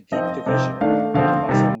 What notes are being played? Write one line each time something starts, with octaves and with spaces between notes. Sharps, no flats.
F3 C4 D#4 D#5
C3 F3 C4 D#4
D#3 A3 D4 F5
D3 F3 C4 F5
C3 D#3 G3